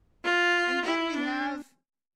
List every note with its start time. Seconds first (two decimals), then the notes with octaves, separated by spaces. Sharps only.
0.24 F4
0.85 E4
1.16 D4